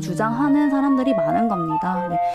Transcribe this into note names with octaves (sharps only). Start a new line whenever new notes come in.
D5
A#5
D#5
C#6
E5
F5
D#6
A5
C5
F5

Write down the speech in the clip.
주장하는 사람들이 많은 겁니다. 네.